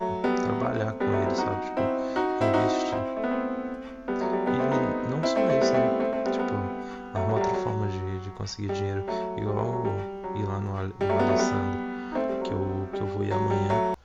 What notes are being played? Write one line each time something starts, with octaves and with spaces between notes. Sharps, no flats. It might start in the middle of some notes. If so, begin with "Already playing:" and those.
Already playing: F#3 A3
G3 B3
A3 C4
G3 B3
F#3 A3
C4 E4
D#4 F#4
C4 E4
D#4 F#4
C4 E4
D#4 F#4
C4 E4
A3
B3
A3 C4
G3 B3
F#3 A3
G3
G3 B3
A3 C4
B3 D#4
C4 E4
A3 C4
A3 C4
G3 B3
A3 C4
A3 C4
A3 C4
G3 B3
G3 B3
F#3 A3
F#3 A3
G3
F#3
F#3
G3
F#3 A3
G3
F#3 A3
F#3
G3
F#3
G3
F#3 A3
G3 B3
F#3 A3
G3 B3
D#4
A3 C4
G3
F#3
G3
F#3
G3
F#3 A3